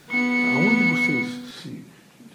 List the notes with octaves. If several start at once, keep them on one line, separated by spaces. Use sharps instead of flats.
B3 C#7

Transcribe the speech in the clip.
Aonde vocês se